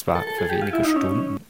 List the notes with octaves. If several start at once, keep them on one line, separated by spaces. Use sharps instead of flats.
A4
A4
G#4
G4
F4
E4
D#4
C#4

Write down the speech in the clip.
zwar für wenige Stunden